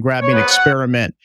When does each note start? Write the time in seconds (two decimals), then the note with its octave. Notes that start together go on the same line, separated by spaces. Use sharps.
0.21 C#5
0.32 G#2 F#3 B3 B4
0.49 F#5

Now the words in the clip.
grabbing experiment